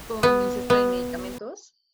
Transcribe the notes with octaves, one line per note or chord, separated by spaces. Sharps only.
B3
B3